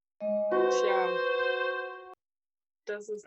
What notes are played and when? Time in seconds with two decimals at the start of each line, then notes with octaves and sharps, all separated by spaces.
0.21 G#3 D#5
0.52 F#4 B4 C5